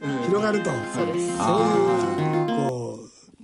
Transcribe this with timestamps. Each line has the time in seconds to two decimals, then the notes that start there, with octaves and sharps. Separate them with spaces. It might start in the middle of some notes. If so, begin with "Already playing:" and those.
Already playing: G#3 C5
0.09 C4
0.23 F4
0.38 G#3
0.54 C5
0.69 C4
0.83 F4
0.98 F3
1.13 F3
1.28 C4
1.43 F#4
1.58 F3
1.73 F3
1.88 C4
2.03 F#4
2.18 D#3
2.33 F4
2.48 A#3